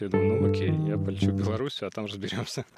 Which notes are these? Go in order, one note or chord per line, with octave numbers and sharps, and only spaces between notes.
G2 A4
G2
D#3
G2
G2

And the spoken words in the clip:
Я думаю, ну окей, я полечу в Беларусь, а там разберемся.